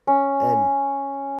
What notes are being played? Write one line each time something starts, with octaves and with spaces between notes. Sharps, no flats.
C#4